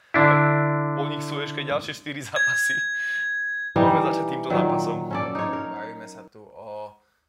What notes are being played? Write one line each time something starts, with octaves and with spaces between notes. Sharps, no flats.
D3 D4 E4
G#6
E3 G3 D#4
A#2 D#3 F#3
C#4 A4 D5
D#4 C#5
A#4